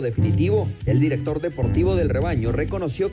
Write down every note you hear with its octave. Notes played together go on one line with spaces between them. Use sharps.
G2 C3 F3
C3 D4
D#1 A1 G2 B3
G1 C3 C4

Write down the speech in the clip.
definitivo. El director deportivo del rebaño reconoció